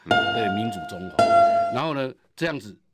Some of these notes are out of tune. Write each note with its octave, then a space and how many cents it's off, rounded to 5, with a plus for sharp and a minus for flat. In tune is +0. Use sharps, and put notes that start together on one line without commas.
F5 +25
F5 -35